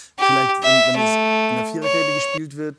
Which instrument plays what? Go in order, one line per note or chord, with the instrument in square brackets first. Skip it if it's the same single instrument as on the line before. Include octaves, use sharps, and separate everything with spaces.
[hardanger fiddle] G4
E5
A3
C#5